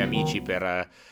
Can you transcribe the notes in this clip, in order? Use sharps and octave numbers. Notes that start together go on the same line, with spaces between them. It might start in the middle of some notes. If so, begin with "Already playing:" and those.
Already playing: C#2 C#3 F#3 B3
D#3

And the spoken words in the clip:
amici per